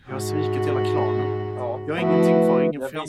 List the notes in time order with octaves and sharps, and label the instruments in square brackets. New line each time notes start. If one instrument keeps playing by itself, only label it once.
[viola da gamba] G#2 F#4
[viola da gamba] F3 E4 F#4 [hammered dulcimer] A3 B3